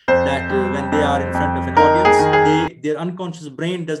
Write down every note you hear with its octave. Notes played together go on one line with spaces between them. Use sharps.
F2 C5
G3
F2
F2
D#4 A#4
G#4
D#3
G#4